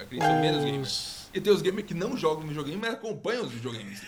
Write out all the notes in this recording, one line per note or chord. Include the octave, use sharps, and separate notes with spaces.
G#4 F5 G5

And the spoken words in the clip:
Aqueles são menos gamers. Os- E tem os gamers que não jogam videogame, mas acompanham os videogames.